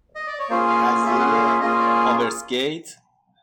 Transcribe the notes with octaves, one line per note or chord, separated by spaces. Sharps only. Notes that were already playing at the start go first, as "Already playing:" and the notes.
D#5
D5
C#5
A#3 C#4 F4 G#4 C5
F5
F5
A#3 C#4 F4 G#4 E5
F#5
F5
E5
A#3 C#4 F4 G#4 D#5
D5